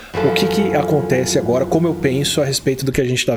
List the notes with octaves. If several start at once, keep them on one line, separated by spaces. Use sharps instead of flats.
F#2 E3 F3 A4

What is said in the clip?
o que, que acontece agora, como eu penso a respeito do que a gente está